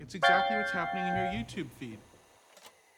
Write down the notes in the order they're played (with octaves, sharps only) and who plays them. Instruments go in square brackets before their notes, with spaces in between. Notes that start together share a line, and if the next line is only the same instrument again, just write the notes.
[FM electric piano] C#5 F5 G5 G6 A6 C7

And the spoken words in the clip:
It's exactly what's happening in your YouTube feed.